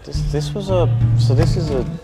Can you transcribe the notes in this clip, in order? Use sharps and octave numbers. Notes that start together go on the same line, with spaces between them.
D3
A#2
A#2 C#3
D3
E3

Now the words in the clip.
This this was a so this is a